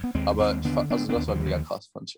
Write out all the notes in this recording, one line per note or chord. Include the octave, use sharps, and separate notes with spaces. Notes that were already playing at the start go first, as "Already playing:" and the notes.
B3
D#2 G#3 C4
D#2 G#3 C4
D3 B3 D4
D3 B3 D4
B3 D4
D#2
D3 F3
D#2
D3 F3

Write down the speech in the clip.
Aber ich fand, also das war mega krass, fand ich.